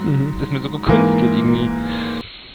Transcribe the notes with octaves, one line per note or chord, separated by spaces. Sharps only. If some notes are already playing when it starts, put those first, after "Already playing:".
Already playing: G#2 F#3
G#2 E3 A#3